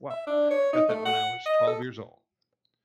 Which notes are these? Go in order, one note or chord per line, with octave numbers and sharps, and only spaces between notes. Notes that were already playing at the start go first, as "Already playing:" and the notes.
E5
D4
C#5
D#4
A3
F#5
D#5
A4